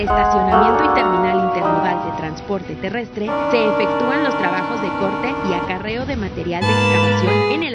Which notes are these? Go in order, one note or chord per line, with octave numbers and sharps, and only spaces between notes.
G#3 F#5
A3 A#3 F#4 G#4
D4 C#5
F#4 F5 A#5
G3 D#4
D#3 C#4 D4 A#4 D5
G#2 A#3 B4 A5
G#4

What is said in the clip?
estacionamiento y terminal intermodal de transporte terrestre se efectúan los trabajos de corte y acarreo de material de excavación en el